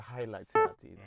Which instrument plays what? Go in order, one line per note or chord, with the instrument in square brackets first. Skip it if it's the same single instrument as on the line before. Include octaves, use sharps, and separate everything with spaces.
[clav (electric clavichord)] A4